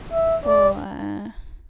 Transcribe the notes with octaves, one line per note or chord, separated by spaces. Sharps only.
E5
D5